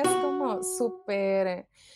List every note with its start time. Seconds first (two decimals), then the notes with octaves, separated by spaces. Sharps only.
0.04 F#4